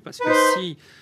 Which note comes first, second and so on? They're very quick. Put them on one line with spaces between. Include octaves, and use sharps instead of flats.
B4 D#4 C5